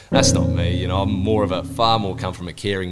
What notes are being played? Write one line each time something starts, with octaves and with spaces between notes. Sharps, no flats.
F2 A#2 D#3 C4 C#4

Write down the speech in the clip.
that's not me. You know, I'm more of a, far more come from a caring